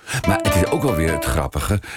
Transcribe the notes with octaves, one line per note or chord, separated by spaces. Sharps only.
E4
D4
C4
D4
E4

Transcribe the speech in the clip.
Maar het is ook wel weer het grappige